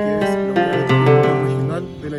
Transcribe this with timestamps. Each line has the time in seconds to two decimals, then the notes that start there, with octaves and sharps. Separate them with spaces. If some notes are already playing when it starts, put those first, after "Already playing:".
Already playing: G#3
0.21 G3
0.56 F3
0.73 C3
0.89 C3
1.06 D3
1.23 C3